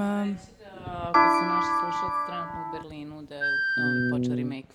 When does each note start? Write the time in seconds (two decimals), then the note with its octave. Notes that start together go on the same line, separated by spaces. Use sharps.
1.14 D4 E4 B5 D6
1.34 D6
3.41 G6
3.78 B2